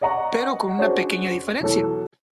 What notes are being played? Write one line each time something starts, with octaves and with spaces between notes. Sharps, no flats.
D5 D#5 F#5 A#5 C#6
C#4 D4 F#4 G#4 C5 C#5
B2 E3 F#3 A4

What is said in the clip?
pero con una pequeña diferencia.